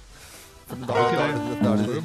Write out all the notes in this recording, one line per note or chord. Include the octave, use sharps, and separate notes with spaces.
A#4 F#5 C6
D4
G#2 G#3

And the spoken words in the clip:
Da, er du ikke det? da, er du DJ.